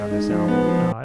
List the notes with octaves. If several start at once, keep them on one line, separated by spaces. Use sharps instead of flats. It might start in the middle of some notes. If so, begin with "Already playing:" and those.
Already playing: G#3
D#4
F3
B3
F3